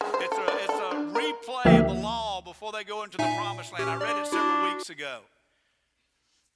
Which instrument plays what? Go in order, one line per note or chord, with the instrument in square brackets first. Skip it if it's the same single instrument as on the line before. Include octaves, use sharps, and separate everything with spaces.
[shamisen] G#3
C5
A4
D5
A4
D4
A#4
[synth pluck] D2 D#3 F3 A#3 G4 E5
[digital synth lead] A#2 [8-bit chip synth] D#4 E5 G#5
[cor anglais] C#4 [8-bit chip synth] G4
[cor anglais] D4 [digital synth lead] D5
[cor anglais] D4 [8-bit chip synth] E4 [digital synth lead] F#4